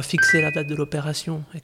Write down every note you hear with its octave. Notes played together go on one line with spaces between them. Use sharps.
G6
B6
D#7